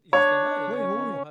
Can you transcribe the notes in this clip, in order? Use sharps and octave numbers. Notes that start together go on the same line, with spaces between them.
D4 C#5
C#4